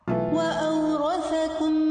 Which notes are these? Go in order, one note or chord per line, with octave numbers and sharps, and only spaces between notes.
B1 E3 A3 F4